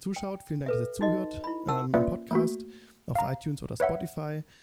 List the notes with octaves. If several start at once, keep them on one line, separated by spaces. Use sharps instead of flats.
G5
A4 B4 E5
D#4 F#4 D#5
E4 B5
G4 A#4 F#5 A5 E6
A#3 C#4 F4 B4 D5 E5
A3 A#3 F#4
F5 A#5
B4 C#5 E5 F#5